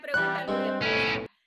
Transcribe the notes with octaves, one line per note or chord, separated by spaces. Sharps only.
E3 G3 F#5 F#6
G2 G3 G#3 C4
B1 A2 C#4 E4